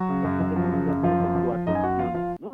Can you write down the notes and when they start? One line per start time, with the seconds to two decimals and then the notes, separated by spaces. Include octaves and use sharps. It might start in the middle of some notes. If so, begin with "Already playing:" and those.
Already playing: F#3 F#4
0.09 C#3
0.24 F#2
0.40 F#2
0.56 F3
0.72 C#3
0.89 F#2
1.03 F#2 F3 F4
1.20 F#2
1.35 F3
1.52 F3
1.67 F#2 D#4 D#5
1.75 G#5
1.82 F#2 F#4 F#5
1.99 F3 F4 F5
2.14 F3 F4 F5